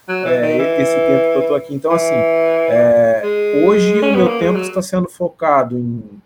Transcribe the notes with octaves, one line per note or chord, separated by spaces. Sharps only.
F#3
E3
D#3
E3
E3
G#3
C#4
B3
A#3
G#3
F#3